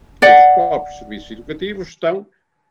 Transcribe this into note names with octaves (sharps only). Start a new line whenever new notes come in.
D5 F#5